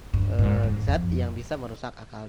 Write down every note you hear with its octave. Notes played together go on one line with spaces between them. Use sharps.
G2
G#2
G#2
F2